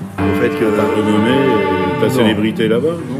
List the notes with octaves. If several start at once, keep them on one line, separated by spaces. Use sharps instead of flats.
G2 F#3 D4 A4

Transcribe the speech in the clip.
au fait que. Ta renommée et ta célébrité là-bas